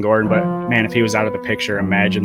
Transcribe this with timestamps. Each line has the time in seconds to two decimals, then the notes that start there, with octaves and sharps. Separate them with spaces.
0.23 F3
0.89 B3
1.73 F#2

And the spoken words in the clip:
Gordon, but man, if he was out of the picture, imagine